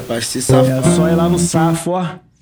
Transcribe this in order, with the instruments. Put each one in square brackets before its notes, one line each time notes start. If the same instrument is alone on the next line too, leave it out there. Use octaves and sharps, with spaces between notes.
[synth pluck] C3 C4
[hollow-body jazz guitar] E2 F3 D4
E3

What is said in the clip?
Vai se safar. É só ir lá no Safo, ó.